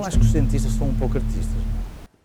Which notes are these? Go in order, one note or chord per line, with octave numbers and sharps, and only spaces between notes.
D#1 A2